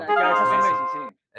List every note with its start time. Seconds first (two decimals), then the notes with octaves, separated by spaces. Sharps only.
0.09 G#4
0.16 F5
0.24 D#4
0.31 C5